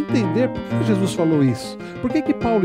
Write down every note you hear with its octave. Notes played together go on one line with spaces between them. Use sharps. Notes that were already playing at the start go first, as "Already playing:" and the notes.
Already playing: G3
A#2
D#4
C4
G3
A#2
D#4
G#3
F3
C3
C4
G#3
F3
C3
C4
G#3
F3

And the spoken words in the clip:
entender por que, que Jesus falou isso. Por que, que Paulo